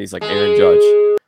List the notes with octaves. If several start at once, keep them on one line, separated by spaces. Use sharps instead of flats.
G#3